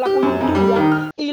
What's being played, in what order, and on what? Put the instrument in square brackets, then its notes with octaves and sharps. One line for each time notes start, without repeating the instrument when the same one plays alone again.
[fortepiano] G4
F#2
F2
G3
D#3
F6